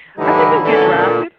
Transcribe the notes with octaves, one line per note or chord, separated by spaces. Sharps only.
A2 D3 E3 G3 D#4 E4
G#1 D2 D3 E3 C#4 A4
A#2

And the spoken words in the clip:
I think he'll get drafted.